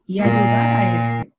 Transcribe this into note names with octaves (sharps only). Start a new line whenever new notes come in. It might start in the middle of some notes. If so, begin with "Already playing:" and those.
A#2